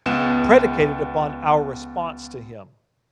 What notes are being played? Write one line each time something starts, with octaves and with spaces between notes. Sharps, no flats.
C#2 B3 E7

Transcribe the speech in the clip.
predicated upon our response to him.